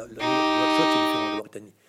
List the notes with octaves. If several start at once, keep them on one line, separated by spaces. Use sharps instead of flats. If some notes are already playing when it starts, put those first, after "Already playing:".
D#4 G4